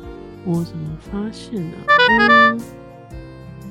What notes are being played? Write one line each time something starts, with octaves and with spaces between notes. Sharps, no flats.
D5
B4
A#5
G#4
D5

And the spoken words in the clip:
我怎么发现啊？嗯